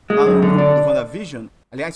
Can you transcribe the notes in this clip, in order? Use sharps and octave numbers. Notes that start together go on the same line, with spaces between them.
G#3
F#2
D3
D4